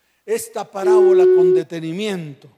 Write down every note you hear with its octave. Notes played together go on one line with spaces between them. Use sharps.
F#4